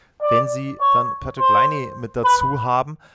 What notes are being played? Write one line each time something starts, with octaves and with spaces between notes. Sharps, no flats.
D5
C#5
C5
B4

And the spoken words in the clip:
wenn sie dann Patrick Liney mit dazu haben.